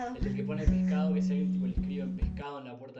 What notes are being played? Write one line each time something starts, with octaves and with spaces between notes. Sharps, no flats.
C3 G3
F#3
F#3
D2 F#3